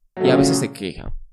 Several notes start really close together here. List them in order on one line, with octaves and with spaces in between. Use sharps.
F#3 A3 C#3 A#2 C#4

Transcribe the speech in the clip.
y a veces se quejan.